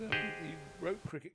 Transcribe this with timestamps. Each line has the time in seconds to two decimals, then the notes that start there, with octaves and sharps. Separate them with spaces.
0.12 G4 G#4 C5 D#5 F#5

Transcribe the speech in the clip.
um, he wrote Cricket